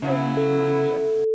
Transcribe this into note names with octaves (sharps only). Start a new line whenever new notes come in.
C#3 F#3 B3 E4